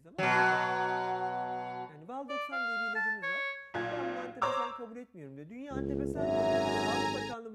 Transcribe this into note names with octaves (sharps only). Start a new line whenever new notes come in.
B2 F#3
D5
F5
A5
C#5
B1 A#2 G#6
C5 C#5 A#5 D6 E6
C#2
G#1 F#2 E5 G#5 A#5
A4